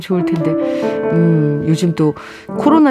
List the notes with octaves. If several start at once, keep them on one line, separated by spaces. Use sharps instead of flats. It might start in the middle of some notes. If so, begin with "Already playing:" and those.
F4
E4
E4
D4
C4
A3
A3
G3
A3
A#3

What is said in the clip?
좋을 텐데, 음, 요즘 또 코로나